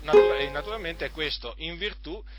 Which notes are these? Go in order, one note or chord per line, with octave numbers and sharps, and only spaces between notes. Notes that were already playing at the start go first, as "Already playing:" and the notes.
G#4 C5